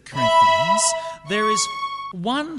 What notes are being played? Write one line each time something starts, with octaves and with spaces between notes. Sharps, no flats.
E5 B5
C#6